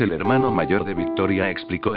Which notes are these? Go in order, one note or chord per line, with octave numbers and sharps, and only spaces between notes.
G4
E4